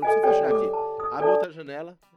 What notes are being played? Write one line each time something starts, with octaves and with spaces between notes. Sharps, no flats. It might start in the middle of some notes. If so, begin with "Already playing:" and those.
A4 D#5 G#5
G4 A4 C#5 D5 G5
A4 D6
A5
D#6
D4 A4 D5 A5